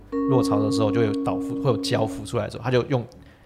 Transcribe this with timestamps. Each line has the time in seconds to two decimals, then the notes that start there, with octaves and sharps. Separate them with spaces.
0.12 C#4 A#4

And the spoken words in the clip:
落潮的时候就会有岛浮会有礁浮出来的时候，他就用